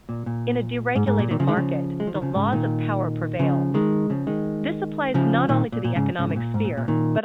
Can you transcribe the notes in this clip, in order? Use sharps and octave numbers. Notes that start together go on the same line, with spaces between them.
A#2
A#2
G#2
G#2
A#2
A#2 D#3
C#3 F3
D#3 G#3
C#3 F3
G#3
F3
D#3
C#3 F3
G#2 C#3
A#2 D#3
C#3 F3
D#3 G#3
C#3 F3
D#3 G#3
C#3 F3
A#2 D#3
A#2
A#2
G#2 C#3
G#2 C#3
C#3
A#2
G#2
A#2
A#2
A#2 D#3